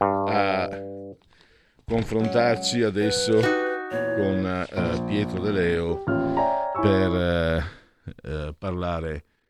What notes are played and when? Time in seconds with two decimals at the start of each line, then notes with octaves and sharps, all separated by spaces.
0.01 G2
2.20 F#3 G#3 C#4
3.01 F#2 B4
3.43 D#4 F#4 G4
3.91 E2 A#2 C#5
4.77 A#1 D7
5.89 G4
6.07 A1 D#2 F4 F6
6.37 C#5 D5 E5 G5 G#5 A#5
6.75 E4 C#5 G#5 C#6 E6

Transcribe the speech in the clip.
a confrontarci adesso con uh, Pietro De Leo per uh, uh, parlare